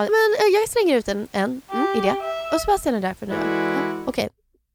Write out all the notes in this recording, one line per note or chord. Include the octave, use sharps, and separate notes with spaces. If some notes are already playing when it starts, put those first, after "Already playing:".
G4
E5
E3 G#3 E4 F#4 A4 D5